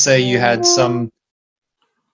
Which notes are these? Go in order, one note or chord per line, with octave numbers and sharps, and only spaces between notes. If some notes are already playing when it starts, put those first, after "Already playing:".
G3
F4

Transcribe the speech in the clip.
say you had some